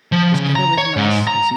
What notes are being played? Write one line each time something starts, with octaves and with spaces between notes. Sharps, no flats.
F3
C#3
A#5
C#5
G#2
A#5